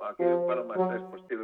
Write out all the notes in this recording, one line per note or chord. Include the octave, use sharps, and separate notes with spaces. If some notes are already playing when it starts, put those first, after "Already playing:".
F3
F#3